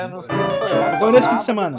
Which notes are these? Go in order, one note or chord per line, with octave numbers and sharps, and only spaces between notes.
E2 C#3 G3 D5
D5
C#5
D5
D3 A3 E4 C#5
F5
G5
C#6
D3 A3 E4 A5
F5